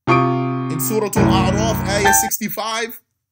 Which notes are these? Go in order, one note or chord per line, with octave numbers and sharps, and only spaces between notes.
C3 F4 C#6 D#6 D7
C2 F#2 A2
G5 A5 G6 A6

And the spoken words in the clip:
In Surah Al-A'raf, ayah 65,